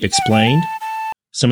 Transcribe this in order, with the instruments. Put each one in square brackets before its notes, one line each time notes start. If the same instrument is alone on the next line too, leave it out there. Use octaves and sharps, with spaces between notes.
[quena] G5
F#5
G5
A5
A5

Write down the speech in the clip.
explained. Some